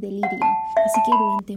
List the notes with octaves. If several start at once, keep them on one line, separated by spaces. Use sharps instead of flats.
F#5
A5
E5
A5
B5